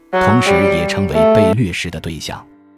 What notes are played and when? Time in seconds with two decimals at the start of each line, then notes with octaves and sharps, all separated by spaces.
0.13 F#3
0.47 G3
1.14 A3